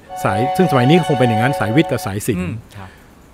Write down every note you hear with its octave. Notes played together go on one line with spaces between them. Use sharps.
C#5 F#5 A5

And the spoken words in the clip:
สายซึ่งสมัยนี้คงเป็นอย่างนั้นสายวิทย์กับสายศิลอืป์มครับ